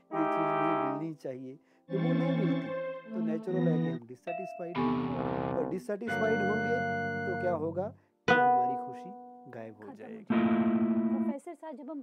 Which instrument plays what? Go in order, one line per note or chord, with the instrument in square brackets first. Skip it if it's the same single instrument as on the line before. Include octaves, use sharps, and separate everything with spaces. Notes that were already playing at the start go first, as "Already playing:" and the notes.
[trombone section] G#3 D#4 E4 G4
[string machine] E3 C4 C#4 C5 C#6 A6
C5
A3
E3 B3 A#6
[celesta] E5 F5 E7
[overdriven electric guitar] E2 C3 [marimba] B3 A4 [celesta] G4 G#5 C#6
[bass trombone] C2
[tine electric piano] G2 D3 F#3 [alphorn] A#3 [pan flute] F5 [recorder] F#6
[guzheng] B3 B4
[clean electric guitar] A3 A#3 E4 F4 D#5 F5